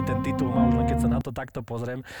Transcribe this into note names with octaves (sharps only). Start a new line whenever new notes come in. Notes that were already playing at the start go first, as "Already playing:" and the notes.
Already playing: G#1 G2 C4
D2 C3 A#3